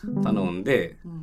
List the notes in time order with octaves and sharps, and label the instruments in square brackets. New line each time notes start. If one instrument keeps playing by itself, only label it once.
[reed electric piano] G#3
B3
D3
G3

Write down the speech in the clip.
頼んで、うん。